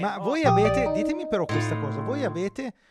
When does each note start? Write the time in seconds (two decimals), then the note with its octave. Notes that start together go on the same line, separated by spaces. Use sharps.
0.44 A#1 G4 D#6
0.65 D5
0.86 D#4
1.49 A2 D#4 F4 C6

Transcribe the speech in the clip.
ma voi avete ditemi però questa cosa voi avete